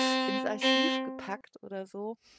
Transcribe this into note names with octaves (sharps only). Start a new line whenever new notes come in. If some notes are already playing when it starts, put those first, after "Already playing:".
Already playing: C4
C4